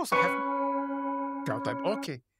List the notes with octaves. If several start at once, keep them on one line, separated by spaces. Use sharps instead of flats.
C#4 B4 C#5 B5 C#6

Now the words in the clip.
هو صحفي. قالوا طيب أوكي